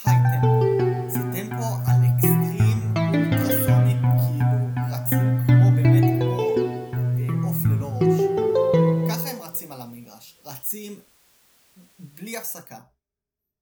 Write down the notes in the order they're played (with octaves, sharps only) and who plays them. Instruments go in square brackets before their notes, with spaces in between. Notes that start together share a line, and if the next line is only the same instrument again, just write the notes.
[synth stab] B2 A5
G5
B2 A4
G4
B2 F#4
B2
B2
B2
E3 F#4
A2
E3 E4
D4
A2 C4
C4
B2
B2
B2
B2
B2 C4
B2 D4
B2 E4
F#4
B2 B4
A4
B2 F#4
B2
E3
A2
E3 F#4
G4
A2 A4
C5
E3 B4